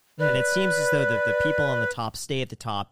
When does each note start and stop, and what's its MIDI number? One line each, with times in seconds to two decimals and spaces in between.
0.20 1.91 71
0.20 1.83 74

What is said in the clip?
Mm. And it seems as though the, the people on the top stay at the top